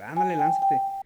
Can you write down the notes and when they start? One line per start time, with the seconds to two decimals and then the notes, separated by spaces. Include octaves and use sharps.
0.17 G#5
0.39 G5
0.62 G5